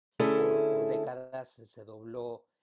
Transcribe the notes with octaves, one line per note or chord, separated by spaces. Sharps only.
D3 A3 C#4 E4 G#4 A4